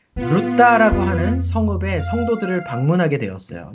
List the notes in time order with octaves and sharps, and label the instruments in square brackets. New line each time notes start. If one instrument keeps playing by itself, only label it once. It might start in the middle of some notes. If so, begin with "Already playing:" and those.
[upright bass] A2 [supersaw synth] B3 F4
[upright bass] F2 A#3
[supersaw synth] F5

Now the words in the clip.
루따라고 하는 성읍의 성도들을 방문하게 되었어요.